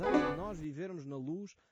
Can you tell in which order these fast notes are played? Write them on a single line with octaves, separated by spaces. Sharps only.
B4 G#4 C4 F#4 D4